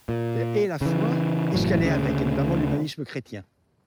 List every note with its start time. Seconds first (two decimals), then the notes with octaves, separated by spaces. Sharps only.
0.09 A#2
0.81 C#3 E3
1.54 F#1 A2 E3 F#3
1.83 D2 C#3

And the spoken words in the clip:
C'est-à-dire, et la foi, et ce qu'elle est avec, et notamment l'humanisme chrétien.